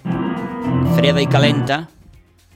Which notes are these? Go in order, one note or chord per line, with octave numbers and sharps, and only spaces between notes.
F3 G3 C4 E4 F#4 G4
B3 A#4
F2 C3 C4 D4 E4
E3 D5
C3 D#3 C#4 E4
B2 A#3 F#5 A5